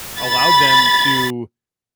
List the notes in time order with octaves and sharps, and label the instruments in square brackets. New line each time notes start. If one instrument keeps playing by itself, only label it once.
[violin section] B5 A6